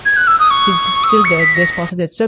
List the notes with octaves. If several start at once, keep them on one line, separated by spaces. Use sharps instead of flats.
G#6
F#6
E6
D#6
C#6
E6
D#6
C#7
B6
A#6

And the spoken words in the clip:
c'est difficile de, de se passer de ça.